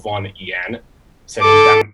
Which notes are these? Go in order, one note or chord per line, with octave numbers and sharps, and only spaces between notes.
A4 D6